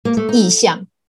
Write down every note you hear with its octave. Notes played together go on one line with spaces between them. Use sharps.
A#3
A3
D#4